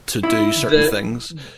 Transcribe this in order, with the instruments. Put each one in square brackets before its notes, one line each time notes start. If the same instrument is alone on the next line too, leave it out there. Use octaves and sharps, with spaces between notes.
[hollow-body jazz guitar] E4